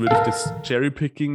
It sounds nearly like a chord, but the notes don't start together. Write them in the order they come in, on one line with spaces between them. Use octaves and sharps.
F5 A4 A#4